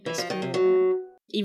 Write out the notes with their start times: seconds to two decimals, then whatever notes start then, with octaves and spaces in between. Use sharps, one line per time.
0.06 E3
0.18 F3
0.30 D#3
0.42 C3
0.54 F#3